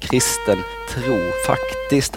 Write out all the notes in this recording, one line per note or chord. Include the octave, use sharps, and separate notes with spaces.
A#4
C5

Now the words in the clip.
kristen tro faktiskt